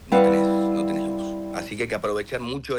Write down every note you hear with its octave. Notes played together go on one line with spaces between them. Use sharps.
G3 C4 E4 B4 F5 F#5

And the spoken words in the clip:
no tenés, no tenés luz. Así que hay que aprovechar mucho